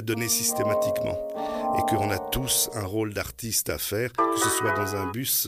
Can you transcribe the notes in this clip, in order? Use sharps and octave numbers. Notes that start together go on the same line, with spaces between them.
A#3
D#3 C5 D#5
C#3 D#5 C#6
D#3 A3 A#3 D4
C4
A#4 C#5 F#5 G5
E4 G4 A4 D5
F#4 D#5 B5
G#4 B4 E5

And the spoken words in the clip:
donner systématiquement. Et qu'on a tous un rôle d'artiste à faire, que ce soit dans un bus